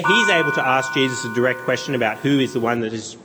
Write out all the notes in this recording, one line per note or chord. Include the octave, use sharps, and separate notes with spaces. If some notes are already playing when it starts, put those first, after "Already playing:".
A#5 C6 D6 F#6 D7